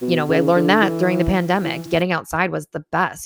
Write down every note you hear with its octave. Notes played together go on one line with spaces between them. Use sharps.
B2
C#3
D3
E3
E3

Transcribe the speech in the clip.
You know, I learned that during the pandemic. Getting outside was the best.